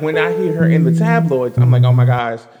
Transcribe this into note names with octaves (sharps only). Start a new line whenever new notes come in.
A4
E3
B2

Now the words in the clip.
when I hear her in the tabloids, I'm like, oh my gosh,